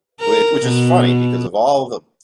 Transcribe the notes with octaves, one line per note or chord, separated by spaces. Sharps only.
A#4
B2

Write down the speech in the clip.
which is funny because of all the